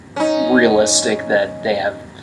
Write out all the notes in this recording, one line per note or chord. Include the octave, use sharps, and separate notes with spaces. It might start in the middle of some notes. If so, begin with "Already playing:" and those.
C#4 D#4